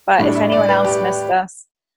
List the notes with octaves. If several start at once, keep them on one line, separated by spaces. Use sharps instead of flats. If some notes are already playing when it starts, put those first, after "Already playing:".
A2 G3 D4
E5
D5
B4
G4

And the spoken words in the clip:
But if anyone else missed us,